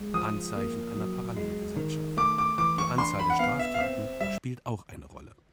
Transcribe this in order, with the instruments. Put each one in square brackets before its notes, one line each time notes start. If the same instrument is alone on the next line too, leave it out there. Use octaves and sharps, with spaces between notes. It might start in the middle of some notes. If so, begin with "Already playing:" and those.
Already playing: [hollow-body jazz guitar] G#3
[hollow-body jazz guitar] F3 [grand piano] D#6
[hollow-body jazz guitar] A#3
F#3
G#3
D#3
[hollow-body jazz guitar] A3 [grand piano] D6
[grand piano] D6
[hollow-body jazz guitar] E3 [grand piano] D6
[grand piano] C#6
[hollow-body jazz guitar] D4 [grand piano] C6
[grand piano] B5
F#5
[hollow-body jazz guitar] B3 [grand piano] F5
[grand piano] E5
F5
[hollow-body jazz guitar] C4 [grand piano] E5
[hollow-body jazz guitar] G3 [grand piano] E5